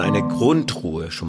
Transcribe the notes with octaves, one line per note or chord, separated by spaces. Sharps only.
D3 E3 G#3 B3 C6